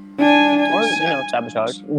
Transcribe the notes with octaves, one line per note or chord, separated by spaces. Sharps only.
D4 G#5
G#5